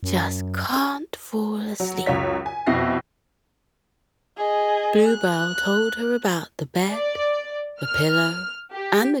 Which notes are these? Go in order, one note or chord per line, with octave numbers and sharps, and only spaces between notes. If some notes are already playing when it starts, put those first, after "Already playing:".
F#2
F#3
C#2 F#2 C#5 B6
G#5
F2 B2 E4 A#6 C7
G#4 D#5
F#6
D5
F6
G4